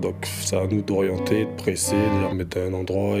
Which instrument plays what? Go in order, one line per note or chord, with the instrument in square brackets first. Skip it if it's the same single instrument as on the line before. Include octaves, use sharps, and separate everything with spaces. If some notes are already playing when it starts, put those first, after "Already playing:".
Already playing: [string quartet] G2 D#3
B3 C#4
F#2 D3 C4 D4